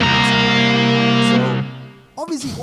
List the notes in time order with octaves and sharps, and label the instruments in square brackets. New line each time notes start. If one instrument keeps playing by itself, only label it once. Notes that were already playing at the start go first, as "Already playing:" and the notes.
[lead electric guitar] C2 F#2 [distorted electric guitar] A#3 A#5